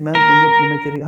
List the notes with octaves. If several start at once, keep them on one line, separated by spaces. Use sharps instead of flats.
A#4